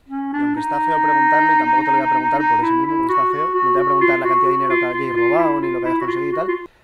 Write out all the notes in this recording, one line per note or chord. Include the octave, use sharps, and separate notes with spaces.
C#4
D4
D#4
D#4
E4
E4
F#4
F#4
F#4
F#4
F4
F#4
F#4
F4
F4
F4
E4
F4
E4
F#4
F4
F#4
F4